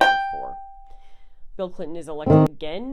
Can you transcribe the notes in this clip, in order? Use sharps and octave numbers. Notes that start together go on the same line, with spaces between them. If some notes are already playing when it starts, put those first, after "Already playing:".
G5
D#3 C4